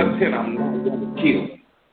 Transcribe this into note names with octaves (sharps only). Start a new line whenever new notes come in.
F#3 A3 C4
D2 D3 A3 C4 F#4
G2 D3 G3 C4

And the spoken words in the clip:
out of ten, I'm not going to kill you.